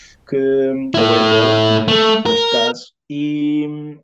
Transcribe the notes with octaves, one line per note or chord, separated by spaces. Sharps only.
A3 E4
A3
A#4